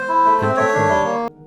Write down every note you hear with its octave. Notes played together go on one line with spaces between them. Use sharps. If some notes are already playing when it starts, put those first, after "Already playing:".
Already playing: C5
E4
A3
C4
A3 C#5
D4
G3
A#3